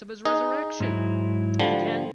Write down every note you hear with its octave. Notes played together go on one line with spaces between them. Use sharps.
D#4 G#4 D#5
G#2 F#3 E4
D3 F3 G3